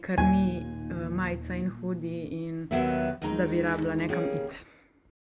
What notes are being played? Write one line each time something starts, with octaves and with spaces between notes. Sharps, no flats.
D#2 A#2 G#5
D#2 D#3 F#3 B3 D5 E5
D#2 D#3 G#3 D#4 A#5
D#3 G3 A#3 C#4 G#4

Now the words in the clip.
kar ni uh, majica in hudi, in da bi rabila nekam iti.